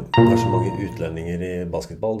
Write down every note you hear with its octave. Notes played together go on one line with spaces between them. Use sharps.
A#2 A#5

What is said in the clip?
det er så mange utlendinger i basketball.